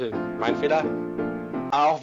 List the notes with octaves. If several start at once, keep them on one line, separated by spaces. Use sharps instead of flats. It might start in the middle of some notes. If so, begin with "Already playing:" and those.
A#1 A2 F3 C4 F4
A#1 A2 F3 C4 F4
A#2 F3 A3 D4 F4
A#2 F3 A3 D4 F4
C3 F3 C4